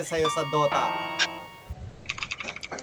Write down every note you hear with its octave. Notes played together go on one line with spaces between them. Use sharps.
A#5 C#6 D6
F2 D#3 F3 E4 A5 E6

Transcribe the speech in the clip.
sa'yo sa Dota?